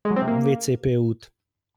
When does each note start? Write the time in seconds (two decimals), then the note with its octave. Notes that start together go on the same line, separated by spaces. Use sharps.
0.05 G#3
0.11 F#3
0.16 C4
0.22 C3
0.28 A#3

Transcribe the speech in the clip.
VCPU-t,